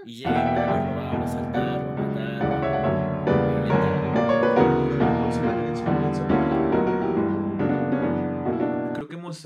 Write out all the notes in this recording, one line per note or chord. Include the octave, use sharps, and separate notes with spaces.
E2 B2 A#3 F#5
E5 G5
E5 G5
D5 F#5
F#1 F#2 C#3 E5 G5
E1 E2 B2 A#3
E2 C#3 F#3 B3 D5 F#5
C#2 C#3 F#3
E1 D2 C#3 E3 D5 F#5
D5 F#5
C#5 E5
D5 F#5
F#1 F#2 D3 F#3 C#5 E5
E1 E2 C#3 G3 A#3 B4 D5
G1 F#2 D3 A#4 C#5
A#1 A#2 A#3 D5
C#5
B4
D2 C#3 E3 B3 F#4 A#4
E2 B2 A#3
A#1 A#2 A#3
E2 D3 G3 B3
D2 D3 F#3 A#3 C#4 E4
E4 G4
B1 A#2 F#3 B3 F#4 A#4
F#4 A#4
E4 G4
G1 G2 E3
F#2 C#3 F#3 A#3 D4 F#4
B3 D4
B3
C#4
F#2 C#3 E3 B3 D4
B1 B2 A#3 F#4
E4
D4 F#4